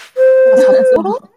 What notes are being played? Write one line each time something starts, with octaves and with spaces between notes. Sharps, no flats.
C5